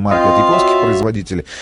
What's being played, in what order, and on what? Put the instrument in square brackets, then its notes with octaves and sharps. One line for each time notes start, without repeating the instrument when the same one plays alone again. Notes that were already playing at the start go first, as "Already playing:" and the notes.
[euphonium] C4 [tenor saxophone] F4 [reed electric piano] D#5 F5 G5
[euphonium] F#4 [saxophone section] C#5 E5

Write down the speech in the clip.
марки от японских производителей,